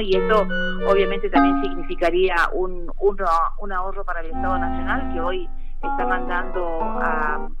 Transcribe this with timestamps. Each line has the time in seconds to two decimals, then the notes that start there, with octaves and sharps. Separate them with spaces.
0.13 F#3 A4 A#4
0.49 C5 F#6
0.80 A#4 D5
1.35 C#4 F5 D#6 G6
4.29 D2 C4
5.83 C#4
5.99 B3
6.13 A5
6.27 C5
6.40 E5
6.54 B4
6.67 B5
6.80 A3
6.95 B3
7.08 A#4
7.28 G4